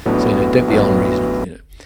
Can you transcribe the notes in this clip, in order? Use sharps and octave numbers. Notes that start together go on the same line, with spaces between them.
A1 A2 F#3 B3 D4
A1 A2 F#3 B3 D4